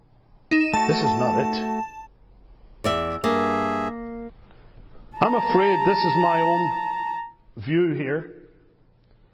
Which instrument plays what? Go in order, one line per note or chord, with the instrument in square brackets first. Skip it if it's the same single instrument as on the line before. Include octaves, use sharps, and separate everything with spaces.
[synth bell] D#4 E7
[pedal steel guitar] A3 F#4 [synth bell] A5
[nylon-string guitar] E2 D5 E5
[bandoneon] G2 G#4 E5 [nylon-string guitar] A#3
[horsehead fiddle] A5 A#5